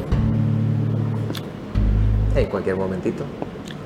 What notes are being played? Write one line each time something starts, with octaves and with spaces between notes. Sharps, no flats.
A2 D3
G#1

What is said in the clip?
En cualquier momentito.